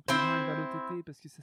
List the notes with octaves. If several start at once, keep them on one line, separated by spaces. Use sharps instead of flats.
C4 E4 C5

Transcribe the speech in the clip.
que les gens aillent vers l'OTT parce que ça